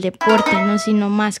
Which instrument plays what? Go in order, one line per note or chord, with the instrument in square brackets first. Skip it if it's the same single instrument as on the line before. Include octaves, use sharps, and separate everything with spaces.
[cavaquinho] E4
A#4
D#5
D#4
E5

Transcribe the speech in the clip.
deporte, no, sino más